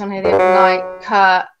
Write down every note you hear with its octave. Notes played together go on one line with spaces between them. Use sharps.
F2
G2
F#3